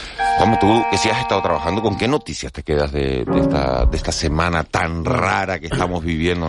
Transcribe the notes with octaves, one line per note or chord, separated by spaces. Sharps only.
A#3 G5 G#6
C3 D#3 F3 G3 C#4